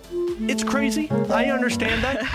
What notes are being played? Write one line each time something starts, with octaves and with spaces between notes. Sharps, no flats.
F4
A3
C#3 G#3 A#3
A#3 C#5 D#5 F#5
G2